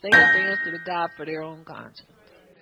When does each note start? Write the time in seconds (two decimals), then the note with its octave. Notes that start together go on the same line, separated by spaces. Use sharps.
0.12 G6 A#6